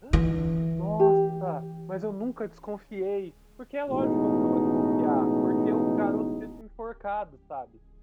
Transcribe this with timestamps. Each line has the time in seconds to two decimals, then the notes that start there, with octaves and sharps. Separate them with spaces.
0.13 E3
1.00 G4
3.90 A1 B2 G#3 D#4